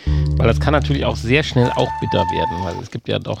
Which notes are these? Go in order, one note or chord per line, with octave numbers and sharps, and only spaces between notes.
D2
A5